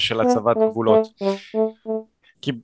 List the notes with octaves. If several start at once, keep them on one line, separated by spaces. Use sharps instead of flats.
B3
A3
A3
G3
A3
A3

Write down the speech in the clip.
של הצבת גבולות. כי